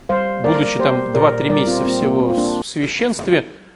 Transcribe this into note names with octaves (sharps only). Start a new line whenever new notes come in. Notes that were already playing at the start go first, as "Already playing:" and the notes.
G3 C5 F5
A#3 A#4 D5
A#3 G4 C5
A#2 A#4 D5
G3 A#4 D5
C4 F4
A#3 C4
A#3
A#3 C4
F4
A#3 D4